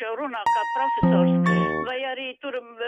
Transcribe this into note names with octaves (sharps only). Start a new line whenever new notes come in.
A#5
F3 C4
D#2 C#6 A6